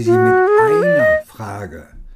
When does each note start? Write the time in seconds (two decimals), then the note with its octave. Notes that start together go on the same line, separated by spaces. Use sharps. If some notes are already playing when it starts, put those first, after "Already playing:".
0.06 F4
0.14 F#4
0.47 G#4
0.58 A4
0.68 G#4
0.82 D5
0.99 D#5